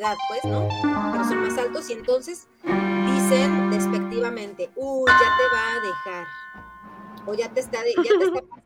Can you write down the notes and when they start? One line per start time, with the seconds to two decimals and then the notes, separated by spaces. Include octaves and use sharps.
0.04 C6
0.19 G5
0.44 G#2
0.70 A5
0.84 D4
0.96 G#3
1.13 A#3
1.31 F#4
2.66 G3 F4
5.07 C6 F#6 A6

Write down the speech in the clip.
edad, pues, ¿no? Pero son más altos y entonces dicen despectivamente, uy, ya te va a dejar, o ya te está, ya te está